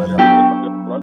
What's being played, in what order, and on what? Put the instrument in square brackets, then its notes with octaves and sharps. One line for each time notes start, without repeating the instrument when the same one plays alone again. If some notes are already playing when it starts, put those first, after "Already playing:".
Already playing: [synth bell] F#3
[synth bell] B3 D4 [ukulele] G4